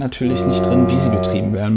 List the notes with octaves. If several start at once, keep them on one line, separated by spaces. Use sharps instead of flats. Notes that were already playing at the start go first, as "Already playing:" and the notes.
F#2 F4